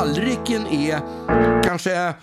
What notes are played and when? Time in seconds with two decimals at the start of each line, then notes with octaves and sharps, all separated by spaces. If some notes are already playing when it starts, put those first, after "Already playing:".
Already playing: E2 E3 A3
1.28 A#1 A#2 A3